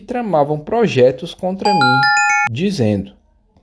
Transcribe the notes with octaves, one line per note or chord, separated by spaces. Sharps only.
G#5
F6
A6
D#7
C#7